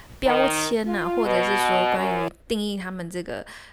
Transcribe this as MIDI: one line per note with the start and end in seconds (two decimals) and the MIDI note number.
0.25 0.66 51
0.86 1.22 65
1.25 1.95 47
1.96 2.26 42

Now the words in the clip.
标签呐、或者是说关于定义他们这个